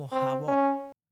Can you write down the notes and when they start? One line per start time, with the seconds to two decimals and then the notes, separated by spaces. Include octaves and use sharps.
0.12 C4
0.48 C#4